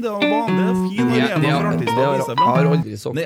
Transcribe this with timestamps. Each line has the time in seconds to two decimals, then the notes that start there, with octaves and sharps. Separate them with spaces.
0.22 D4
0.48 F#3
0.98 B2
1.36 D#3
1.54 E2
1.87 A#4
2.38 B5
2.55 E3